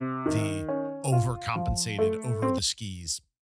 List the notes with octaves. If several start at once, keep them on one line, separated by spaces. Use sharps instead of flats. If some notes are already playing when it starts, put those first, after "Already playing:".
Already playing: C3
D#3
C#4
F4
F3
A3
C4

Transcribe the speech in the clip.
the overcompensated over the skis